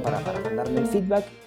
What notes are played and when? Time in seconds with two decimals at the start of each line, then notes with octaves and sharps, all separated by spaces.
0.07 D3
0.17 D#3
0.26 F#3
0.36 G3
0.45 A3
0.77 A#3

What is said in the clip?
para, para mandarme el feedback.